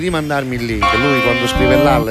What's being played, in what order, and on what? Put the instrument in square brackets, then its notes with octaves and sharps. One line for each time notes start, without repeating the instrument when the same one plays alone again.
[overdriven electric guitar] C4 [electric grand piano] F5 C#6
[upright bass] D#3 [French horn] D4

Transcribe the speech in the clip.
di mandarmi il link. Lui quando scrive Lalla